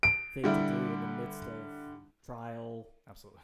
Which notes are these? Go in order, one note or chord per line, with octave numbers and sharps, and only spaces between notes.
D7
D3 G3 E4